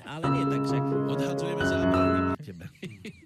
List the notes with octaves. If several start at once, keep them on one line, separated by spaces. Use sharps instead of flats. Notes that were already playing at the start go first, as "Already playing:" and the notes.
C#3 E6
G#3
C#3
G#3
C#4
G#3
F#2 F#6
F#2
E6
G#3